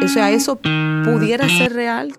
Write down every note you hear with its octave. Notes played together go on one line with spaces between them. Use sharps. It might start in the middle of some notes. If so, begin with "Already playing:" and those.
Already playing: C#4
D#3
D#3
F3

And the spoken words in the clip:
O sea, eso pudiera ser real.